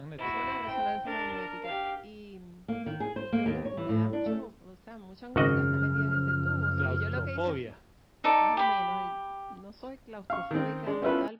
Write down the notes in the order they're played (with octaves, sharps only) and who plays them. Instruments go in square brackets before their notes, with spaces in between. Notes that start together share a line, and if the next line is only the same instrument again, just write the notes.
[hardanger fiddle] E4 F#4
C4 G5
D4 A#4
A#4
G4 F5
[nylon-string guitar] A#3
D#3
G#4
C5
A#3
D#2
C#5
E3
A2
D4
A3
[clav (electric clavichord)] G#1 F#4 D#5 [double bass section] F#2 F3 [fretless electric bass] C#3 [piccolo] F6
[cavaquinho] D#4 A4 D5
G4 B5
[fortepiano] F5 C#6
D#3 C4
G#3 D4
B3 C#4 E4 F4 A4 B4